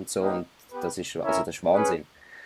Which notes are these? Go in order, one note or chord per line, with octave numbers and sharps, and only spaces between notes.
A#3 D#4 G4 B4 D#5
B3 G4 B4
C#4 E4 A#4 C#5 E5
C#4 G#4 B4